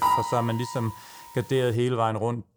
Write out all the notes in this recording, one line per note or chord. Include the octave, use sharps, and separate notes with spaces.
A#5 B5